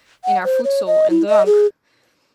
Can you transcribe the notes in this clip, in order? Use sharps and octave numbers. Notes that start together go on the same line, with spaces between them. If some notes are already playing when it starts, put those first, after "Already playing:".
F#5
C5
C#5
D#5
E4
D#5
G#4